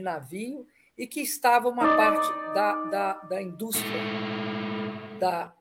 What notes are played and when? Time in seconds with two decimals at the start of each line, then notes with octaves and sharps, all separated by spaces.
1.81 D#4 D5
3.75 G#2 A3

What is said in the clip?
navio, e que estava uma parte da, da, da indústria da